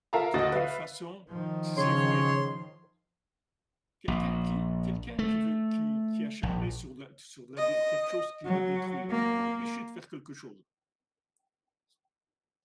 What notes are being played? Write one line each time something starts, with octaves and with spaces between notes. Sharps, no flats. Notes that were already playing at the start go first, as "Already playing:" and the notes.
F4 A#4 E5 F5 A5 A#5
D2 F#4 D#5 A6
B4 E5 F5
D#3 F3
C#3 C#5 C6
A#1
A3
A#1
D#5
F#3
A#3